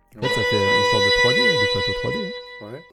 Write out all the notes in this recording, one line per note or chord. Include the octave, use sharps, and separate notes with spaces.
B4 B5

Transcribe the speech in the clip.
En fait, Ouais, ça fait ah une ouais. sorte de 3D, de plateau 3D. hein. Ouais.